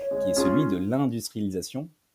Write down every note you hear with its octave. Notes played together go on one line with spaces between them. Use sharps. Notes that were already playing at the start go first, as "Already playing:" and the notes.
Already playing: C#5
G#3
C#4 F4 G#4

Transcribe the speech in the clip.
qui est celui de l'industrialisation